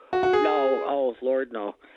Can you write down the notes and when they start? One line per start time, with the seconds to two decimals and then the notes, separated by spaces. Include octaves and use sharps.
0.13 F#4
0.23 F#4
0.33 G#4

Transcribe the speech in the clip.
No, oh Lord, no.